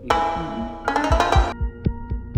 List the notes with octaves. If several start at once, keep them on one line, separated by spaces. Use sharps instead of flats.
E3 E4
C#4
D4
D#4
E4
F3 F4
G4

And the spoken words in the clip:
嗯嗯。